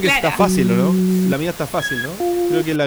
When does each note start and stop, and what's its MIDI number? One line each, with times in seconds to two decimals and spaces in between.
0.39 1.32 54
1.80 2.05 92
2.20 2.61 65